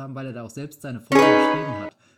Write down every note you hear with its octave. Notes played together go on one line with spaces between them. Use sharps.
C#4 D#4 G#4 B4